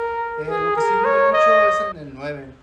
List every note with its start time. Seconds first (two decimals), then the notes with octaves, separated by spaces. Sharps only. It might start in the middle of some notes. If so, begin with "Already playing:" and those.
Already playing: A#4
0.48 G#4
0.77 A#4
1.05 C#5
1.33 D#5